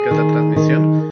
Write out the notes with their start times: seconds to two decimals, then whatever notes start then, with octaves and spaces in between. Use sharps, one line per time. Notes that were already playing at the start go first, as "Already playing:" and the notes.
Already playing: G#4
0.11 D#3
0.56 D#3